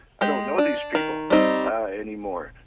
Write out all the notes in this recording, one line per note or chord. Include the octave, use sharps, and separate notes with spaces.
G#3 G4
D4
D#3
G3 C4 D#4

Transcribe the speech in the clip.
I don't know these people uh, anymore.